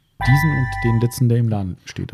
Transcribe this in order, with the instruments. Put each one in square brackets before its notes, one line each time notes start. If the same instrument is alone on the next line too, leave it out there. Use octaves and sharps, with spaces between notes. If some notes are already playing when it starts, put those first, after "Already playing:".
[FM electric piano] G1 G5 B5 A6 B6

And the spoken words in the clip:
diesen und den letzten, der im Laden steht.